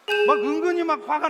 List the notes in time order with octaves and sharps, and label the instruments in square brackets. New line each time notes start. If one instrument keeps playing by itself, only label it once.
[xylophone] G#4 G#5 G6 E7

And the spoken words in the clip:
막 은근히 막 화가